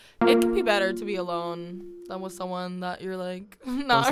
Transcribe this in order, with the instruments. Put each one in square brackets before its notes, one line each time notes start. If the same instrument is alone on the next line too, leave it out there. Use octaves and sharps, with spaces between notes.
[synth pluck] A#3 [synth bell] F4